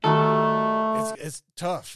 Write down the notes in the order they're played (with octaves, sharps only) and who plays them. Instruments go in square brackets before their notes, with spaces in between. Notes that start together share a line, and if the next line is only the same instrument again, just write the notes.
[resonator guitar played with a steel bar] D#3 G3 F#4 [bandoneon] A3 [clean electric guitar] A4